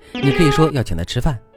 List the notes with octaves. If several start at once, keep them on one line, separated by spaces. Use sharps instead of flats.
B3
G4
G#4